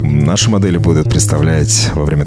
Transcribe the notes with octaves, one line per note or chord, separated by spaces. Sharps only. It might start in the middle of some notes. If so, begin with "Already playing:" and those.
Already playing: A2
A2
G#2
A2
A#2
A2
G#2
A2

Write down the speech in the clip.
наши модели будут представлять во время